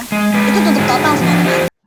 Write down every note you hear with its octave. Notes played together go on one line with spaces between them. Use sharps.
G#3
G#3 B4
G#2 D3 F#3 G#3
F3 D4 F#4
E2 F4 G4 C5 D5